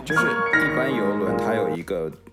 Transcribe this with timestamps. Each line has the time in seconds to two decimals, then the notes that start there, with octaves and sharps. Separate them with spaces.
0.10 G#6
0.16 A#3 C#6 F6
0.46 C#7
0.53 D#3 F6 A#6
0.90 G#3
1.26 A#2